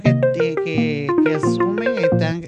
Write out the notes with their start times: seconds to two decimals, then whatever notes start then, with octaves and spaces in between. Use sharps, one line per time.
0.05 C3 D#3 A#3 D#5
0.23 C5
0.40 A#4
0.57 G4
0.74 A#2 A#3
1.09 F4
1.18 D#4
1.26 A#4
1.35 G4
1.43 A#2 F3 A#3 F4
1.60 F4
1.78 A#4
1.86 C5
1.97 A#4
2.03 C5
2.12 A#2 F3 A#3